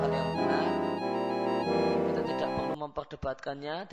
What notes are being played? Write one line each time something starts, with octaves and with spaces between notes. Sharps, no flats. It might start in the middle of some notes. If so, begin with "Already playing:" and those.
Already playing: E2 E3 G#3
A#5
G2 F3 G#3 C4 E4 G#5
G#5
A#5
A#5
A#2 G3 C4 E4 G#5
A#5
G#5
A#5
F2 E3 G3 A#3 G#5
C3 G3 C4 E4 A#5
G#5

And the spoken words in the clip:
hal yang benar. Yang kita tidak perlu memperdebatkannya